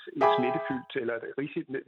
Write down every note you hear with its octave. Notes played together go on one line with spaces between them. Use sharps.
G#4 E5 G5 G#5 B5 D6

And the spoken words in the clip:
et, smittefyldt eller et risik,